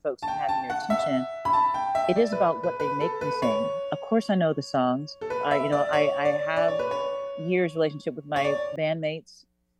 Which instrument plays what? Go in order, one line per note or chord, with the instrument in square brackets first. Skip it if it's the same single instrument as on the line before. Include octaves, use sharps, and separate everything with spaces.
[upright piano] A5
G5
A5
F#5
E5
B5
A5
G5
E5
D5
B4
B4
B4
A4
B4
C#5
A4
B4
E5
D5
C#5
D5
D5
C#5
B4
C#5
C#5
D5